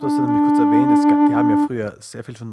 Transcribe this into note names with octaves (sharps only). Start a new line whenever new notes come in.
D4
D4
D4